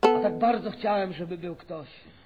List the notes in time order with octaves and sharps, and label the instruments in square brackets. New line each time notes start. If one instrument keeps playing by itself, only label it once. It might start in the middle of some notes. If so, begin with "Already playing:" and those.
[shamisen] B3 A4